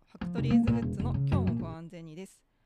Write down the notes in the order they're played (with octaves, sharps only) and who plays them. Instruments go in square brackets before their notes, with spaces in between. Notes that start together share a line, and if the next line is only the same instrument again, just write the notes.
[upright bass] F3
F1
A#3
A#2
E1
F1
C#3
F#2
A#2
A#1